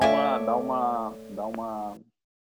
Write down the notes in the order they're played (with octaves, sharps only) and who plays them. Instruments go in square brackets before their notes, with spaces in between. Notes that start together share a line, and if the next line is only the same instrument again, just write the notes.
[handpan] A3 A4 [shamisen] F4 G#5 [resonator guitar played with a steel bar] C#5 D5 E5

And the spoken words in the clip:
uma, dá uma, dá uma,